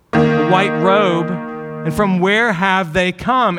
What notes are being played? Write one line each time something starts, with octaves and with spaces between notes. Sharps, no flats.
D#3 A#3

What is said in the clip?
a white robe? And from where have they come?